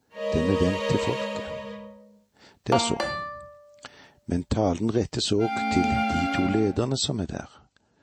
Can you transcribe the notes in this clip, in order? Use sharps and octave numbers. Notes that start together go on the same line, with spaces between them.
G#3 A#4 B4 C#5 D#5
A#3
D5
A3 C#4 F5 G5